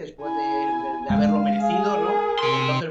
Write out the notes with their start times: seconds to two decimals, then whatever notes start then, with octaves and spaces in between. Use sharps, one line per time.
0.22 E4 G#5
1.10 G#3 F5
1.60 G#4
1.96 A#4
2.39 C3 C6